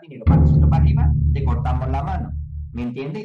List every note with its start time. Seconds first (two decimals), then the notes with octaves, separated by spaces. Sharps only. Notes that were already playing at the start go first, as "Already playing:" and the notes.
0.27 D#1 D2 E3 C4